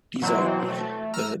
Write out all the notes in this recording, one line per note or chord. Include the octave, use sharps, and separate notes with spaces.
B2 E3 F#3 C4
A3
A#5 E6 F6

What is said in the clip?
dieser, äh,